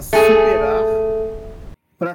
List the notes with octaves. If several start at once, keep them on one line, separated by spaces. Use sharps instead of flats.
A3 G#4